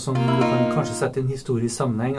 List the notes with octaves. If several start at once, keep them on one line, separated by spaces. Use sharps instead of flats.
A#3 F4
E4
D#4 F4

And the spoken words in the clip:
som du kan kanskje sette i en historisk sammenheng?